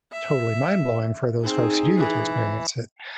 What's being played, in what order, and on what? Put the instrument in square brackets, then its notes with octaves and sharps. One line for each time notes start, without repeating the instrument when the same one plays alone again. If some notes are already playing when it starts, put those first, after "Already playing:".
[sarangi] E5
[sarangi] C4 [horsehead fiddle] D#4 G#4
[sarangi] E3